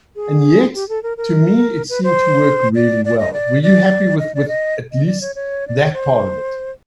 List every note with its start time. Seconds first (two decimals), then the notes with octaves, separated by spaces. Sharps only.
0.16 G#4
0.75 G4
0.89 A4
1.03 A#4
1.17 A#4
1.90 B4
2.03 C5
2.75 D5
3.05 D5
3.19 D#5
3.33 D5
3.63 D5
4.19 D#5
4.35 D5
4.48 D#5
4.92 D#5
5.06 D5
5.21 C#5
5.36 C#5
5.68 D5
5.81 C#5
5.93 C5